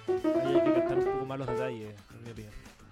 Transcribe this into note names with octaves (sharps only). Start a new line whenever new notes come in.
F#4
D#4
E4
F4
E4
D#4
E4
F4
F#4
G4
A4